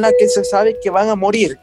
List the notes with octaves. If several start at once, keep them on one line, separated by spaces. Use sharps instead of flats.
B4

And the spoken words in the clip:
la que se sabe que van a morir.